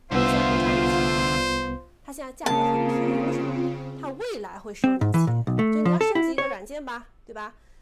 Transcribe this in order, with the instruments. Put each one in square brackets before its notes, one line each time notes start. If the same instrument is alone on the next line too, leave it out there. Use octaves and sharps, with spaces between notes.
[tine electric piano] C2 B3 [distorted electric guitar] D3 E5 [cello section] F4 [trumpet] C5
[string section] C#3 [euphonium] A#3 [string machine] C4 F4 [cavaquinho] A5
[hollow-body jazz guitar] C4
G#2
E3
A#2
B1
A3
F3
A4
E4
C#5